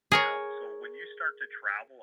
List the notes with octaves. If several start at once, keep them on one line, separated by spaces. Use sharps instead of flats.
G#4 A#4 C#5